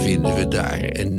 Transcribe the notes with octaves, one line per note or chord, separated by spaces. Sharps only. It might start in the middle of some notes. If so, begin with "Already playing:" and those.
Already playing: C#2 C#3 F#3 B3
A3 C#4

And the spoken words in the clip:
vinden we daar een